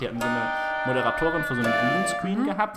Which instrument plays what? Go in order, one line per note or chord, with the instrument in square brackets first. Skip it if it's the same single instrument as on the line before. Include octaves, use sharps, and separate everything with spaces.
[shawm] D4 [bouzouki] D#4 [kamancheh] G5
[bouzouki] E3 [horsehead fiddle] D5 [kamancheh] F5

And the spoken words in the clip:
Die hatten so eine Moderatorin für so einen Greenscreen gehabt.